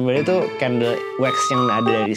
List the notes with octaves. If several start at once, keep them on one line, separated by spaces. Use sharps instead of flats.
A2 D7
A4
G4
D#6
C#6 D6
G4 E7